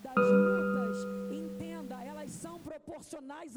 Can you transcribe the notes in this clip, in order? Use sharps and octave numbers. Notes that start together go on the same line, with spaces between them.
G3 B4 D#6 F6